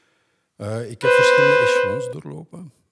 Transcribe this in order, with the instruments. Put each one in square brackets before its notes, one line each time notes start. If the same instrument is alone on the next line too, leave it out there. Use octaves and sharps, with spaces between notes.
[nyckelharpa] B4 C5